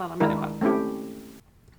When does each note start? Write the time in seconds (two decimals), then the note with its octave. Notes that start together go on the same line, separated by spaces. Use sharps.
0.20 D#3 G#3 D4 E4 A#4
0.61 A3 C4 C#4 E4 G4